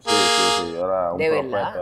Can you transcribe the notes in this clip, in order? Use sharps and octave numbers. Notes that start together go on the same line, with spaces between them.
A#3 G#4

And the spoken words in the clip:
sí, sí, sí, yo era un ¿De prospecto, verdad?